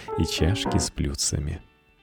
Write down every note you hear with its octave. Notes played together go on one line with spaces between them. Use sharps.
G#4 A4
C#4 G4
A#1 F#3 B3 F4